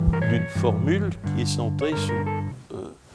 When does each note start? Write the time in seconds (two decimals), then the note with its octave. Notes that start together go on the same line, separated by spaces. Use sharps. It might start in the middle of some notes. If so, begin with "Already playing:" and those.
Already playing: G2 E3
0.13 A#4
0.22 C#5
0.55 G2 E3
1.24 G2 D3
1.81 C#5
1.92 G2 D3 A#4
2.09 A#4
2.27 A4